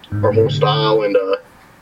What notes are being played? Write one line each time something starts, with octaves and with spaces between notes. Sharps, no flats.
G#2
A2
C3
D3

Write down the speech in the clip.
our whole style and. Uh,